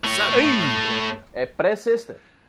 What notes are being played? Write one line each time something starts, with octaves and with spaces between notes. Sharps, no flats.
A3 C#5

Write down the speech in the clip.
Tu sabe? Ih, já era. É pré-sexta.